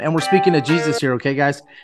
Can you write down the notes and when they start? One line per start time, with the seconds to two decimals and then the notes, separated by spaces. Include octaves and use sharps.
0.18 C4 G4 D5
0.68 A#3 D#4 A#4 F5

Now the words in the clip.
And we're speaking of Jesus here, okay, guys?